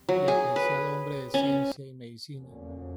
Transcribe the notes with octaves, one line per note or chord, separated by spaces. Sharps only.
F#3
G#4
B4
C#4